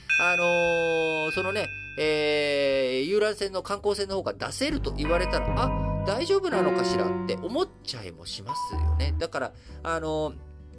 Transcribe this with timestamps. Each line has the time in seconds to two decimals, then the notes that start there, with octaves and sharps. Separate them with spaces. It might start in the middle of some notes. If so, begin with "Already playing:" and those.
0.10 G6 D#7 E7
4.70 G1
5.05 D#4 B4
5.47 G2 D#3 C4
6.52 F#3 F4
8.49 B5
8.73 D#2